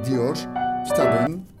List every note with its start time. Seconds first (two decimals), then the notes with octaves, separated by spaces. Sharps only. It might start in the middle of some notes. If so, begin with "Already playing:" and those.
Already playing: B2 F#3 D5
0.11 B2 F#3
0.56 F#5
0.90 D5
1.00 B2 F#3 E5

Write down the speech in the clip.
diyor kitabın